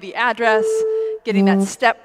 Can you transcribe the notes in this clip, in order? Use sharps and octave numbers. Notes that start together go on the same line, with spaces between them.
A4
G3